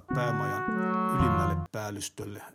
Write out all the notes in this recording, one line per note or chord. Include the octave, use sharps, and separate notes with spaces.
D3 B3 F#4
F#3 A3
F2 D#3 F3 F4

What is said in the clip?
päämajan ylimmälle päällystölle